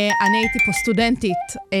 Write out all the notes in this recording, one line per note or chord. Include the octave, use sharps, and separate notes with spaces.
A#5 A#6
A#6
G5 C7
D7
C7
F5
G5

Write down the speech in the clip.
אני הייתי פה סטודנטית, uh,